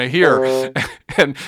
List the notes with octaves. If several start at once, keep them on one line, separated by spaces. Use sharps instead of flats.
D3
C3